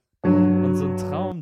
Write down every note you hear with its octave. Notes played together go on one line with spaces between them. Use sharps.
G2 F#3